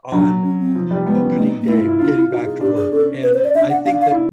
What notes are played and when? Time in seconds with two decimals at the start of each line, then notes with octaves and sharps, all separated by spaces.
0.12 F#3 D4
0.44 C#4
0.59 C4
0.75 F3
0.91 G3
1.06 G#3 B3
1.21 C#4
1.37 A3 D#4
1.61 A#3
1.68 A3 E4
1.78 F4
1.88 E4
1.99 D4 F4
2.15 E4
2.30 D#4 F#4
2.45 G#4
2.61 D4 G4
2.76 G#4
2.92 C#4 A4
3.23 B4
3.34 C5
3.44 D5
3.55 D4 E5
3.70 F#5
3.85 D4 F5
4.01 F5
4.11 E4